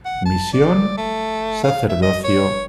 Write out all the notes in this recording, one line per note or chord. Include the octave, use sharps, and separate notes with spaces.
F#5
A5
D5
A3
F5
E5
D#5
C#5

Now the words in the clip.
Misión, sacerdocio,